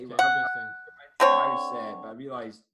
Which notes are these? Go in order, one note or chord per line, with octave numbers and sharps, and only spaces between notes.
F#5
D3 C4 C#5